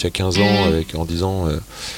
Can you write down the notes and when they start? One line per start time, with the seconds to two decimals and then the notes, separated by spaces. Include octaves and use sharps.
0.36 G3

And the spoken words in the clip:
il y a 15 ans avec, en disant, euh,